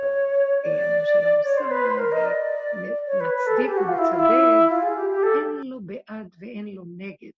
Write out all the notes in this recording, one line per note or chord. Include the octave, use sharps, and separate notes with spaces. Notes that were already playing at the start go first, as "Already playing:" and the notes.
Already playing: C#5
D5
C#5
C5
B4
C5
A#4
D#5
D5
C#5
B4
B4
A4
G#4
G4
F#4
F4
E4
F4
E4
F4
G#4
G4
G4
A4